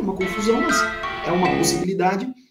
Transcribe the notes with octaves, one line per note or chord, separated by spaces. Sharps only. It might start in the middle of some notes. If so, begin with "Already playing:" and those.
A3 F4 E5 C#7
D#6 F6 G6
F#4 G4 C#6
C#2 D#4 F#5 B6 E7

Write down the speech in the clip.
é uma confusão, mas é uma possibilidade